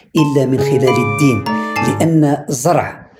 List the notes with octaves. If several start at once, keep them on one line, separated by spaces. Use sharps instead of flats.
A5 C6
C#3 G#4
F5 B5 D6
A3 D#4 D5 A#5
G#2 G#5 A5 C7